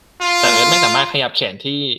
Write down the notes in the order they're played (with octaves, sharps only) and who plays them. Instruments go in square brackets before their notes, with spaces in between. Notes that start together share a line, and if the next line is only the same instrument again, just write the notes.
[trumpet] F4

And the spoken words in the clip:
แต่เอิร์ธไม่สามารถขยับแขนที่